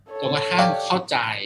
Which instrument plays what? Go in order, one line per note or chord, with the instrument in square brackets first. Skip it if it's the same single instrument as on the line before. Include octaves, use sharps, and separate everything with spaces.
[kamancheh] A4 C#5
[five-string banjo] G4 D5 F5